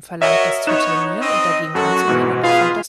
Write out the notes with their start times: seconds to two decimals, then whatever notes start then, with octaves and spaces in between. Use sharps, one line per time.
0.22 F#4 A#4 C#5 D#5 E5
0.67 B3 D#4 C#5 F#6 E7
1.22 C4 D#5
1.75 F#2 F#4 A4
2.08 G#2 B2 E3
2.43 F4 G#4 B4 F5 C6